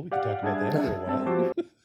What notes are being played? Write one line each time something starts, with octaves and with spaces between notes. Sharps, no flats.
G4 D5 F5 F#5
G3 D4 G#4 E5 A5 G#6
E5
G2 C4 A5 E6
F3 F#4 G4 C5 D6